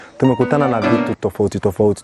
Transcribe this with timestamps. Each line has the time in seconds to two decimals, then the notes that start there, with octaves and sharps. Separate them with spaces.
0.24 A#5
0.41 B3
0.60 D5 F#5
0.82 B2 D4 E4 C#5 D6
0.98 A#3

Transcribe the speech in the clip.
tumekutana na vitu tofauti tofauti.